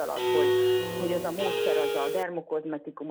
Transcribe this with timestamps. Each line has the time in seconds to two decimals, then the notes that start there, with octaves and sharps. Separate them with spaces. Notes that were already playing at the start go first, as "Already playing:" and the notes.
0.17 F#4 B4 A5
0.79 E2 F3
1.40 G#4 A#4 D5